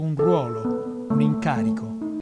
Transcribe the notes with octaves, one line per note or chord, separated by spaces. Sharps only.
A4
B3
A3
A3
D#4